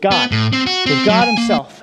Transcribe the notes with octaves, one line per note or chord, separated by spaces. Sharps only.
B3
A2
C4
F#4
C4
F#3
G#5
A#3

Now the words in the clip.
God. With God Himself.